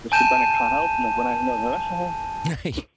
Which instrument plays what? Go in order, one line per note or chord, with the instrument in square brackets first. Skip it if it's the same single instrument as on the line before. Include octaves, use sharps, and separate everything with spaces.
[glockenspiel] G#5 A5 G6 D#7 E7